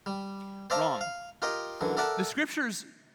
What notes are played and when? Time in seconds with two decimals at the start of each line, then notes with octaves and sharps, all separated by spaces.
0.06 G3
0.70 C5 D5 E5 F5 A5 A#5
1.01 F5
1.42 F4 G4 A#4 D#5 G5
1.81 F#2 D3 E3
1.97 A4 A#4 D5 E5 F#5 A5